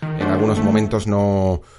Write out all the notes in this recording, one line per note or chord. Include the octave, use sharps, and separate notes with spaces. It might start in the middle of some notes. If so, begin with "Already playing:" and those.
D#3
A3 D4 F#4 C5
D#3
A3